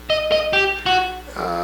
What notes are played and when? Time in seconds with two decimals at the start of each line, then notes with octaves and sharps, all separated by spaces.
0.10 D#5
0.32 D#5
0.53 G4
0.86 F#4